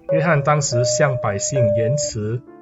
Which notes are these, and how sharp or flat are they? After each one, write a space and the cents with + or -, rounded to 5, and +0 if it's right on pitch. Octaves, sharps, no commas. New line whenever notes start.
C#5 -5
D#5 -40
D5 +10